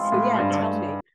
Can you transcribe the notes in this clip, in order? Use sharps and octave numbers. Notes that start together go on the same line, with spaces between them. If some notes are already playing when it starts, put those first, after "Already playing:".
Already playing: E3 G#3 C4 F4
A2
G2